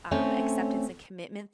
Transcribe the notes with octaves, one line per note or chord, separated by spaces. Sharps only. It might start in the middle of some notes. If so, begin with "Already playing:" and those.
A3 C4 C#4 C#5